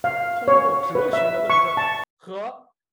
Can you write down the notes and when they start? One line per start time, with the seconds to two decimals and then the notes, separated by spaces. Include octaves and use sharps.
0.04 F5
0.48 C#5
0.95 B4
1.13 E5
1.50 C#6
1.77 A5